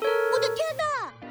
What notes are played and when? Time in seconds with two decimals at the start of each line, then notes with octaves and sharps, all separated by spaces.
0.02 A4
0.04 C#5
0.07 A#4